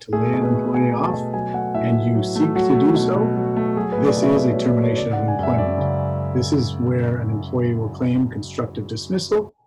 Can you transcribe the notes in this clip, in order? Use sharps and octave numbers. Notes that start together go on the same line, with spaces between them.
A3 G#4
B2
B4
A3
B2 G#5
A3
A5
B2
F#3 G#5
A3 F#5
A2 E5
A2
F#3
A3
F#3 F#4
A3
B2
B2
F#3
A3
F#3 G#4
B4
A3
D5
B2
E5
B2
C#5
F#3
D5
A3
C#5
C#3 D5
G#3 F#5
G#5
F#2 E5
F#2 D5
C#3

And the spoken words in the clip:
to lay an employee off and you seek to do so, this is a termination of employment. This is where an employee will claim constructive dismissal,